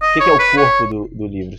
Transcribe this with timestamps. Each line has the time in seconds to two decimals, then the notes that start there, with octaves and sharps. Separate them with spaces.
0.02 D#5
0.20 C#5
0.39 B4
0.57 C#5